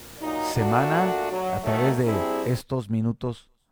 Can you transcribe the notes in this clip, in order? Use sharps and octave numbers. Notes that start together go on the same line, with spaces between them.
A#2 F#3 D#4
A#2 A3 D4 F#4
F#3
A#2 D#3 F#3 A3
G3 C4 D4 E4 G#4